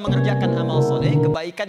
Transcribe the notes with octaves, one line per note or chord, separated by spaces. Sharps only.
C3 G3 A#3 B3 C#4 C#5
G3 A#3 B3 E4 C5
C#3 E4 F#4 A4 A#4
B2 D3 D#3
A#4